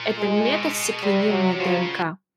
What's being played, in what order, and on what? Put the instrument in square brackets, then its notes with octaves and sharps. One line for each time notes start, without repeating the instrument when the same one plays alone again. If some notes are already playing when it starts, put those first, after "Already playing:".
Already playing: [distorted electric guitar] A#2
[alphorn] G#3
[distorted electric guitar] B2
[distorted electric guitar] C3 [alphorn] G3
[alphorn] F#3
[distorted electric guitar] C#3 [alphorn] F3